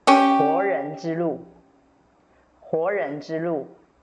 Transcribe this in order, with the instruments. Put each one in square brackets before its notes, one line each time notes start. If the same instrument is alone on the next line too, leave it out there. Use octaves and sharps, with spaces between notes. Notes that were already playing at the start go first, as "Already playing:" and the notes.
[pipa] C#4 G4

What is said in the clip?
活人之路。活人之路。